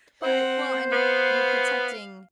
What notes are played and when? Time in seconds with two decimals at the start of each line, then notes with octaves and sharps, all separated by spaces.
0.23 C4 C5 F#5
0.91 B3 F5